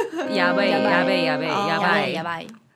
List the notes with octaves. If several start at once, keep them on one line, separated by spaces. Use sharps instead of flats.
C4 D#4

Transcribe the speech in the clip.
哑巴哑巴。哑巴哑巴哑哑巴。巴哑巴，